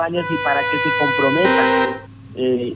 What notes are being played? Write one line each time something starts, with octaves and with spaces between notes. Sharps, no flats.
B4
C4 G4 A#4